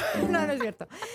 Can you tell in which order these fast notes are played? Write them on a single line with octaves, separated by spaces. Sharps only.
G#2 D4 G3